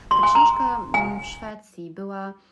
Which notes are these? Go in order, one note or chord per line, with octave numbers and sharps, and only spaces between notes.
C6
G#5
A#5
G#5